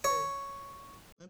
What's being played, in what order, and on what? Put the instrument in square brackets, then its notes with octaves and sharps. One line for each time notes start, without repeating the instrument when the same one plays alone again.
[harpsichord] C#5